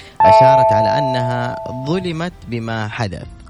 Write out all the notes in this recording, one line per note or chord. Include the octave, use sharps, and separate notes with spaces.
E5 A5